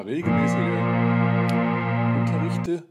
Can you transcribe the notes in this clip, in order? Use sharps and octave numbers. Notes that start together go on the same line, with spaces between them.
A#2 F3